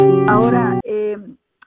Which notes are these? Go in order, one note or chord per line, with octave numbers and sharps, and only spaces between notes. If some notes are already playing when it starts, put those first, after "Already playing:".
Already playing: C#3 G4
F#3
B2
F#3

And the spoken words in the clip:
Ahora, eh,